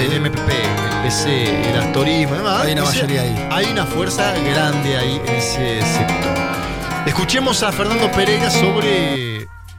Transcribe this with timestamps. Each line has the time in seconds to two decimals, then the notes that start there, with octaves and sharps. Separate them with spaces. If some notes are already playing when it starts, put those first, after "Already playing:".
Already playing: G#2 G3 A4
0.09 D#3
0.36 G3 D#4
0.50 E4
0.64 G#2 F4
0.77 G4
0.91 G#2 G#4
1.18 D#3
1.46 F#3 D4
1.63 C#4
1.73 E2
1.81 B3
2.00 E2 C#4
2.28 C#3
2.55 F#3
2.82 E2
3.09 E2
3.36 C#3
3.63 A#2 C4
3.90 A#2
4.18 F#3 B3
4.36 D4
4.45 F#3
4.54 D#4
4.72 A#2 B3
5.00 A#2
5.27 F#3 A#3
5.54 F#3
5.81 E3 A#3
5.94 B3
6.08 F2 C4
6.22 C#4
6.36 G3 C4
6.63 C3
6.90 E3 B3
7.18 F2
7.45 G3
7.72 C3
7.91 A#3
7.99 F#3 B3
8.13 B3
8.26 E2 C4
8.40 B3
8.53 E2 A#3
8.81 C#3